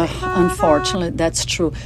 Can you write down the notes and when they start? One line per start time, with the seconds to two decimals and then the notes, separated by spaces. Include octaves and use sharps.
0.22 F#4
0.59 G#4
0.66 F#4